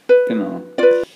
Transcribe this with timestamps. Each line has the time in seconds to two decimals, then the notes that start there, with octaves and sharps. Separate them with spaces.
0.09 B4
0.78 F4 B4 D5